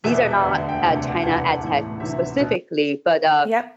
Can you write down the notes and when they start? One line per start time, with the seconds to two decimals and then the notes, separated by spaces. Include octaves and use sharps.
0.04 E1 E2 B2 E5
0.18 D5
0.31 E5
0.42 E1 D2 D3 F#5
0.56 F#5
0.69 G5
0.82 E1 D2 C3 G5
0.92 F#5
1.02 F#5
1.21 E1 E2 C3 E3 F#5
1.60 A1 A2 E3
2.00 D2 C3 E3 E5
2.39 B2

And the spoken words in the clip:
These are not uh, China EdTech specifically, but uh, yep.